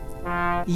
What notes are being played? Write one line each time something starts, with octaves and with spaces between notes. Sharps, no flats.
F3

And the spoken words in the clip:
Y